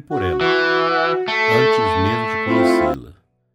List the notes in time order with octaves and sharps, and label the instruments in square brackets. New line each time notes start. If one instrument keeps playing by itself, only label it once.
[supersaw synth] F#4
[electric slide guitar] E3
[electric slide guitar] A3 [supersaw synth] A4
[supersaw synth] C4 E4 F4